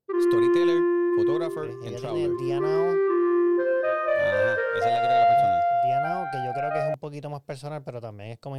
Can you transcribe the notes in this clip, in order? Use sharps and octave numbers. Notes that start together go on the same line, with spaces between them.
G4
F4
F4
G4
F4
F4
G4
F4
C5
D#5
D5
C5
A#4
F5
G5
F5
D#5